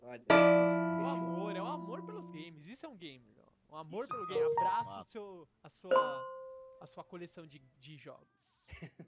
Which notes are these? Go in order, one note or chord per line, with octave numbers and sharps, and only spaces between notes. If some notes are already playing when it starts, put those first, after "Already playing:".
F3 E4 D5
D#6
A#4
A#5
C5 C6